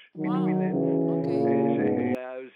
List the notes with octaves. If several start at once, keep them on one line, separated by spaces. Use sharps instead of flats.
D#3 F#3
C#3 E3
A#2 C#3
G#2 B2